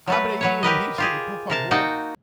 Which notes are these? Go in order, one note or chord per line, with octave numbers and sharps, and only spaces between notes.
F#3 A3 B4
F#3 B4 C#5
G4 A#4 B4 D#5
F4 G4 G#4
C3 A#4 A5
A#3 D#4 F#4 F#5 G5 A5